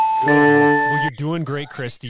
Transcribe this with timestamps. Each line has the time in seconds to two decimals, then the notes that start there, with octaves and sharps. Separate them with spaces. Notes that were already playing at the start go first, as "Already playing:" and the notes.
Already playing: A5
0.27 D3 A6
0.61 A5